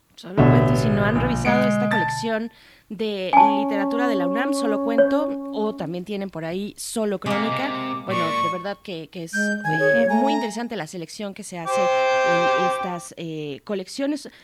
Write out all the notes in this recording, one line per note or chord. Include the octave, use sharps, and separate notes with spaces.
A1 B2 D3 E5
A#1
G#3 C#7 D7
A5 A6
C#4 G#5 A5
C#5
C3 G#3 A#3 D6
C3
A#2 D5 C#6
G#3 G6
D#3 G#5 G#6
G#4 C#5
A#3
A3 G#5 A#5
A#5
C5 G5 D6